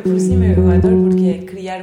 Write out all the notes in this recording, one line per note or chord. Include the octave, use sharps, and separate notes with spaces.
F#3
F2
F#3
F#3